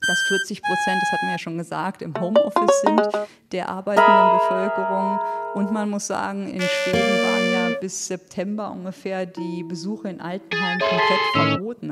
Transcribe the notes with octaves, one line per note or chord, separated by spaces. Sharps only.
G6
G#5
A3
D5
F4
C#5
D#4
G#3
G#3
G#4 A#4 E5 B5
D4 C#5
A#3 D5
E4
G#4 A6
G#4 A4 C#5 E5 C6
A5 C6 A6 B6
A2 D#3 C#4 E6 E7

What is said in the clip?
dass 40 Prozent, das hatten wir ja schon gesagt, im Homeoffice sind der arbeitenden Bevölkerung. Und man muss sagen, in Schweden waren ja bis September ungefähr die Besuche in Altenheim komplett verboten.